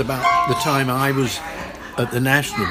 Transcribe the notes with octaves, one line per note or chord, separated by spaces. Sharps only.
F5 C6 C#6